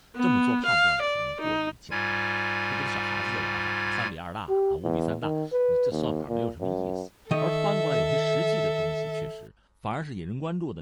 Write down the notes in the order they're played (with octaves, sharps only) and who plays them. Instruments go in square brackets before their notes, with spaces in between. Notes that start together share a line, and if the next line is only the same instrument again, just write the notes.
[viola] B3
F5
D5
D#4
[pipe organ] G#2 G3 F4 G#5 G#6
[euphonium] G4
E2
D#3
B4
D#2
A#2
F#2
[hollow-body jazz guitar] D#3 D#5 [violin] A4 E5